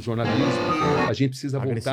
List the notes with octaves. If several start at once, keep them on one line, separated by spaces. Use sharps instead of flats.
A2 A#3 C4 D#4 G#5
A#2 F3 B3 D4 C#5
D#3 D#6
F2 D3 E3 B3 G4 A4
F2 B2 C4 D4 F#4 A#4 G#5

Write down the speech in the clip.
jornalismo. A gente precisa voltar...